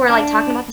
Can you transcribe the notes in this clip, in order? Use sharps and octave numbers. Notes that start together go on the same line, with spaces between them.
D4